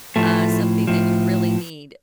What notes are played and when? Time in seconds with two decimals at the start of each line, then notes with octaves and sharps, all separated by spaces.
0.16 A2 F3 A3
0.87 A2 F3